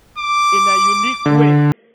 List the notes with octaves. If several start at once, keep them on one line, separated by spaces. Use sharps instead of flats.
D6
D3